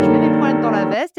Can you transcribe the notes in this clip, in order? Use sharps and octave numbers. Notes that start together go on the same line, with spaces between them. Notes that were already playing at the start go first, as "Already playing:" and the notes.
Already playing: G2 D#3 F#3 A#3 A4